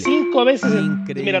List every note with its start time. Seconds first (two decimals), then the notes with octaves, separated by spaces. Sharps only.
0.05 F4
0.63 G3